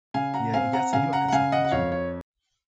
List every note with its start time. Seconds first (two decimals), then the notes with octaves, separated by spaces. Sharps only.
0.14 C#3 F5 G#5
0.34 F#5 A#5
0.53 C4 F5 G#5
0.73 F#5 A#5
0.93 C#3 F5 G#5
1.13 F#5 A#5
1.28 F#5
1.32 C#3 F5 G#5
1.52 D#5 F#5
1.65 F#5
1.71 F2 C#5 F5
1.92 C#5